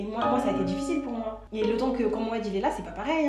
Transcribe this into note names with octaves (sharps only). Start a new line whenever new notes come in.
C#4 D5 G#5 D#6
C4 A#4